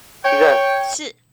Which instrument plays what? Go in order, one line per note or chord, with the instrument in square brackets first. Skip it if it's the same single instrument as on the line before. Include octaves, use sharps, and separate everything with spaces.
[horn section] C#5 G5